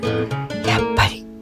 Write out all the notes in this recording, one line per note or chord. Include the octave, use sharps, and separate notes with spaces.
F2 A2 B3
C#3
D4
A2 F5
A#3